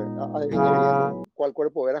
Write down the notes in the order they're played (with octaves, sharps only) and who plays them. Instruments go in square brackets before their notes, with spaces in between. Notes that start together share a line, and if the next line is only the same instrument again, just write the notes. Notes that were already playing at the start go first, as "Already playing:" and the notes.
Already playing: [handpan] A#2 G#3 B3 D#4
[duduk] C#3 [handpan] F#3 B3 E4 G#4